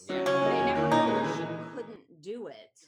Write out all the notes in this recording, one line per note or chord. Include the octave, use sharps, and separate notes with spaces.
F#3 C#4
C#3 C#4
F#3 A#3 D#4 G#4
E2
D#3 A#3 C#4 E4
A#2 D#4
G#3 D#4 G#4 B4
E3